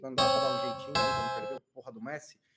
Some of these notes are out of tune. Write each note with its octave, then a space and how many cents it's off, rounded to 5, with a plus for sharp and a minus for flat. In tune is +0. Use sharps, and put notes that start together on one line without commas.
C4 +20 C#5 +0 D#6 +0
C5 +0 E5 +0 G#5 +0